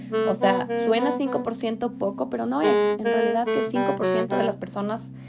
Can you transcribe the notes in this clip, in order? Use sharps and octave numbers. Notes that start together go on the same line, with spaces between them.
A3
B3
A#3
B3
B3
G#3
A#3
A3
G3
F#3
G3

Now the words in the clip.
O sea, suena 5% poco, pero no es. En realidad que 5% de las personas